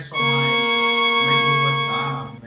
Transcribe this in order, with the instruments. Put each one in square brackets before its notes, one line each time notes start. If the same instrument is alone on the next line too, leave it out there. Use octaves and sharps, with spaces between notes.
[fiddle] A#3 C#6